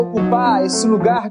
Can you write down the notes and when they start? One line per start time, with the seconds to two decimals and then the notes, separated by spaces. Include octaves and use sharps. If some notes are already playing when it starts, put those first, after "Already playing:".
Already playing: F3
0.17 F#3 D#4
0.45 C4
0.73 A3
1.00 F3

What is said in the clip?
ocupar esse lugar